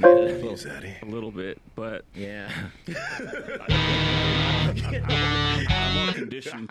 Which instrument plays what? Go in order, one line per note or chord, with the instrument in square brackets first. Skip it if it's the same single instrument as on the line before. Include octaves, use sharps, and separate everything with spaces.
[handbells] F4 C5 C#5 F5
[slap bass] D1 [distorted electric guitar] D#3 B3
[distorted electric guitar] D3
[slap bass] F#1 [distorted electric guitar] F#3